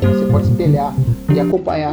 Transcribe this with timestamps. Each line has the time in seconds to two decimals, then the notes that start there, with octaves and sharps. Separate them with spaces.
0.02 G2 G3 A#3 G4 C5
0.29 A#2
0.34 G2
0.44 G2
0.49 A#2
0.66 D3
0.98 C3
1.07 A#2
1.28 D3 F3 D4 G4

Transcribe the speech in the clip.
né? Você pode espelhar e acompanhar